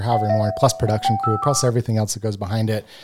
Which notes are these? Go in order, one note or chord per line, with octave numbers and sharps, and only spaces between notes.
F#5
E5
F#5
G5
E6
D6